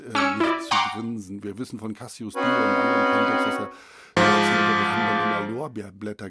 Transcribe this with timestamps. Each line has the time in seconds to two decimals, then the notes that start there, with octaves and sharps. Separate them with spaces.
0.15 C#4 E6 C#7
0.40 E4 D5
0.71 F#5 G5 A#5 C6 D6
2.36 C4 C#4 D#4 F#4 B4
4.17 G#2 F3